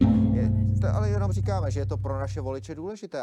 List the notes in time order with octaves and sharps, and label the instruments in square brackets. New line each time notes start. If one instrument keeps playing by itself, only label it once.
[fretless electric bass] B1 G2 A3 C4